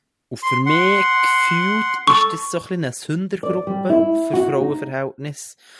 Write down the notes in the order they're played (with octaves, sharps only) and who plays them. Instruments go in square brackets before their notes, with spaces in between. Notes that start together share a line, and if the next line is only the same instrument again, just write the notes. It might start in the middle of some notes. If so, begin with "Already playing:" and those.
[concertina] C6
F#5 C6
[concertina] A4 [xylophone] C#6
[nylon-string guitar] D5
G3
E4
F#4
D#4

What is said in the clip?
Und für mich gefühlt ist das so ein eine Sündergruppe für Frauenverhältnis.